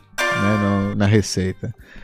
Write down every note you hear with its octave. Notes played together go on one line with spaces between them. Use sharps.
F4 D5 D6 G6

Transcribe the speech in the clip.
né, no, na receita.